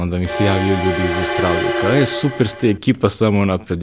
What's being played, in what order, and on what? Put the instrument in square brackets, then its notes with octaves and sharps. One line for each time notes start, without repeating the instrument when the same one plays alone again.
[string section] F4 F#4 G#4 D5 G6 B6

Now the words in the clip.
Onda mi se javio ljudi iz Australije. Kao, e, super ste ekipa samo napred.